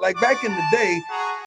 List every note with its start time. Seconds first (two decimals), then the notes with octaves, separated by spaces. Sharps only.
0.15 F#4 D5 D6
0.48 A5
1.09 F#4 G#4 F#5 A#5